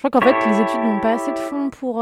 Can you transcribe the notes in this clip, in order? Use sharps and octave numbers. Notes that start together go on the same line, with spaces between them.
E4 G4 A4 C#5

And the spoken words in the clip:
crois qu'en fait, les études n'ont pas assez de fonds pour,